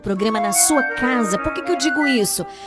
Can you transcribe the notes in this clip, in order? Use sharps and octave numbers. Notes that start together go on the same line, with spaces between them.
C#6
F5
F#5
G6
A#4
D#4
C#4
F5
F#6
B6